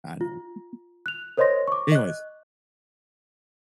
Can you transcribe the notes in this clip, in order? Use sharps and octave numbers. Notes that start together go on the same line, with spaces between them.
F4
F#6 F7
A#4 C5 C#5 D#5 C6 A#6
C#6 D6
D#5 F#6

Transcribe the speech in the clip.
I know. Anyways,